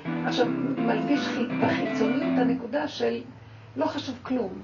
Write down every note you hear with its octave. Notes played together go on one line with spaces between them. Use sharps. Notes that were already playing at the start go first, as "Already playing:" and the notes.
E3 B3 D4 E4
D4
E4
C3 E3 G3
E3 A3 C4 F4
A2 G3 B3 D4
C3 E3 G3 C4 E4
D4
E4
F4
D3 A3 C4 E5
D5
A2 F3 C4 E5